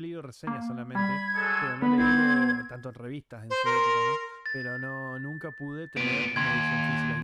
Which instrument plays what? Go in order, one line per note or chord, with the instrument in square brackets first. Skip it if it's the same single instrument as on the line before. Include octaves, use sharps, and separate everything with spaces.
[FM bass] A#3
[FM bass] G3 [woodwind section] B5 [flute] G#6
[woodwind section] F#3 G#3 A4
[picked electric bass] B3 [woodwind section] B5
[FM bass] C2 [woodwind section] C4 [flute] G#6
[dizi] C5
[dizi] A#4 [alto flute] C6
[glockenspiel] A6
[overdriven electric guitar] A#2 B3 [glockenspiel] D7
[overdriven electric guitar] D#2 [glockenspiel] C6 G#6